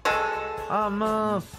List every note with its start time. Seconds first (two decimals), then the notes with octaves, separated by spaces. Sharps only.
0.05 G#3 F#4 G#4 A4